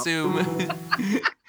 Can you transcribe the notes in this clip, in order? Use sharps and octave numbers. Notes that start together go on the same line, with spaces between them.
F#3
E3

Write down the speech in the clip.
assume